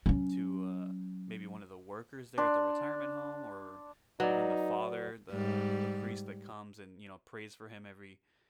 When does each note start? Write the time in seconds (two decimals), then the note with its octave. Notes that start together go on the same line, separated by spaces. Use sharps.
0.06 F#3 C#4
2.38 D4 C6
4.20 F#3 D#4 B4 D5
5.32 G#2 G3